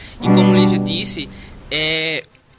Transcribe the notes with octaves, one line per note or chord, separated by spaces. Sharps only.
B2 G3 D4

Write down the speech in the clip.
E como Lívia disse, é,